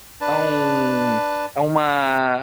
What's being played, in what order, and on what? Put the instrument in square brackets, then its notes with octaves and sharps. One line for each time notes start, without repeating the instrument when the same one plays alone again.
[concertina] D4 B4 A5